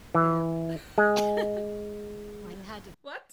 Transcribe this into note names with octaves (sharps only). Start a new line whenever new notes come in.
E3
G#3